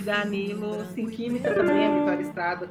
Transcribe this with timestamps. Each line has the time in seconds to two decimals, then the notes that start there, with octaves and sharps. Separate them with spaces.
1.45 D5
1.50 G#4
1.56 G4
1.62 F4
1.68 D4